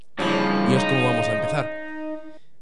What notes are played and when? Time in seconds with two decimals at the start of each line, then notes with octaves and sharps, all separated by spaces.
0.19 G2 C#3 E3 F3 C#4
0.77 D#4